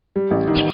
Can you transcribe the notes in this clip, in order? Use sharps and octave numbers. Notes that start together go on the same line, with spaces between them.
G3
A1
D#3